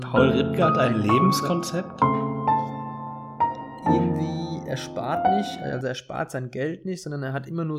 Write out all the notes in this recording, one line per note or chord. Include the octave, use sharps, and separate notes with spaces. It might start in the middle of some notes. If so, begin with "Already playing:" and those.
F2 C#3 A3 F6
D#6
C#6
C#3 A3 C4 C6
A5
A#5
F2 D#3 A#3 D#4 A5
F5
F#5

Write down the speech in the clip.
Paul hat ein Lebenskonzept? Irgendwie, er spart nicht, also er spart sein Geld nicht, sondern er hat immer nur